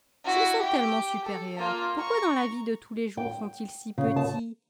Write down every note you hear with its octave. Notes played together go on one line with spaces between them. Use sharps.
E4 F#4
G4
A4
A#3 F4
A#5 C#6
G5
C#3
A5